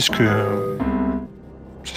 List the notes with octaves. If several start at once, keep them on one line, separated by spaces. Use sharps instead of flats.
A#1 G3 E6
G#1 G4 B4 D#6 G#6
C2 C3 G#3 B3 C4